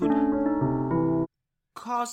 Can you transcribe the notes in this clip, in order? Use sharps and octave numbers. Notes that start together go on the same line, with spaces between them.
A3 D4
C#4
D4
C#4
D#4
C3
E3 E4